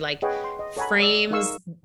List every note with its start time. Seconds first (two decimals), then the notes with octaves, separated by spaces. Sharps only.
0.22 G#4 B4 C#5 D#5 F#5 G5
0.44 C6
0.59 D#5
0.77 A4 C#5 F#5 G#5 A#5 B5
1.00 D5 E6
1.31 D#4 G#4 A#4 F5 C#6 E6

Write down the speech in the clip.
like frames